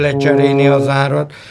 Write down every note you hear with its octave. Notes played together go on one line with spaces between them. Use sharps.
C#3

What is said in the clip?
lecserélni az árat.